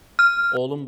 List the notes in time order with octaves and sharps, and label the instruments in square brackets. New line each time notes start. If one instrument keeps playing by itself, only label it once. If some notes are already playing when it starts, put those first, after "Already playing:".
[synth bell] F6